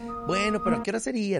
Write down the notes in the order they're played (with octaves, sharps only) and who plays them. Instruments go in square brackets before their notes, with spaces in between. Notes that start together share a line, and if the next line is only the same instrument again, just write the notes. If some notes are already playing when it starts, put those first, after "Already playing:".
Already playing: [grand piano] A#3
[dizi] D#6
D#6
[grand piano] A#3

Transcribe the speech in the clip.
Bueno, pero ¿a qué hora sería?